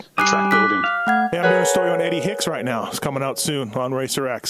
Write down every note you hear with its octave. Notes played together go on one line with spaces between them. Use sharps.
G3 G#5 D6 D#6 F#6 C7
D6 F#6 B6
F5
A3 F#5 G#6
G#4 A#4 B4 C#5 F#5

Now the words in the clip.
and track building. Yeah, I'm doing a story on Eddie Hicks right now. It's coming out soon on Racer X.